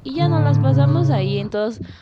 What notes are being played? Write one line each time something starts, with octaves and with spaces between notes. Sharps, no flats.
A2 D3
C#3